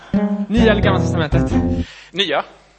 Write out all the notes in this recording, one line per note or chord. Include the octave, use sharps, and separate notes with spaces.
G3 G#3
B1 F#3 G3 A3
F#2 B2 E3
B1 C3 C4
D#1 F2 B3 C4